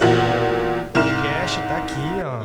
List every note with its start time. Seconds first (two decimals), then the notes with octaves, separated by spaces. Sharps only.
0.01 E2 A#2 F#4 F#7
0.95 C2 G#2 F6 E7